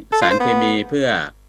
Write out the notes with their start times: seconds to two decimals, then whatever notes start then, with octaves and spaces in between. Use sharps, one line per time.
0.12 A4
0.22 F4
0.31 C5
0.40 B3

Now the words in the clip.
สารเคมีเพื่อ